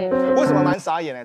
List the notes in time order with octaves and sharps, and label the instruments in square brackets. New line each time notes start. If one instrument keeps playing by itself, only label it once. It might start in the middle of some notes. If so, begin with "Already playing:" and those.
Already playing: [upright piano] F#3 F#4
[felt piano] C4
C4
D3